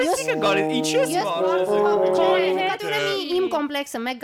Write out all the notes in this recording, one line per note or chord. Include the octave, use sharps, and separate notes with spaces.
D#3
F#3
G#3
F#3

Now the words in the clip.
Ես Այսինքն գալիս, ինչի՞ ես Ես վարժես երկում իմ բարի հետո ուրեմն իմ կոմպլեքսը մեկ